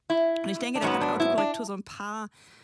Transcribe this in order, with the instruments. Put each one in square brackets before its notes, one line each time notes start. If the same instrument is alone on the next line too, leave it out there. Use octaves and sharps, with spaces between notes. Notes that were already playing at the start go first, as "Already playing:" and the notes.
[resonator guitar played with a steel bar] E4
D4
G#2 F#3 B3 C#4
D4
E4
D4